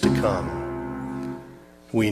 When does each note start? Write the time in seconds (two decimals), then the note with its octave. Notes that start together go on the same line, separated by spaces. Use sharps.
0.03 C#2 C3